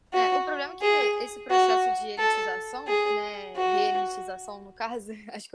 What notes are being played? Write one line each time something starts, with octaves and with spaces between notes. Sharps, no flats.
F#4
G#4
F#4
A4
G#4
F#4